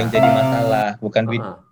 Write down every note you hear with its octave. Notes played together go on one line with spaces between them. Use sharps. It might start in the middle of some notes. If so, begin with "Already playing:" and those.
C3 E5
F5
E5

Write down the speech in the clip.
yang jadi masalah bukan duit uh -uh.